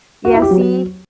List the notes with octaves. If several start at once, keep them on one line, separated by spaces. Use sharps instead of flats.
F#4
E4
G4
F#3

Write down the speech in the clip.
Y así,